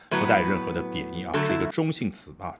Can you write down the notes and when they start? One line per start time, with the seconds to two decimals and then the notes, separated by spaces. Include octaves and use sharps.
0.11 A2 F#3 B3 B4
1.34 D3 F#3 A3 A4
1.49 E4